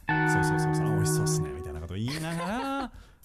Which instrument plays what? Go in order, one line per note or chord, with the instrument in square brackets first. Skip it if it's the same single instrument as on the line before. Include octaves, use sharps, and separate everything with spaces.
[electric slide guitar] D#3 [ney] F#4 [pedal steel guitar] F#5 A5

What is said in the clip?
そうそうそうそう。あ美味しそうっすね。みたいなこと言いながら